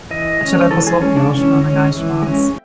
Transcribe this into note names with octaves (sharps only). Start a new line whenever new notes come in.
E3 D#5
G#3 C#4
E3 A4
G#4
G#3 C#4
D4
E3 C#4
G#3 C#4
E3
G#3 C#4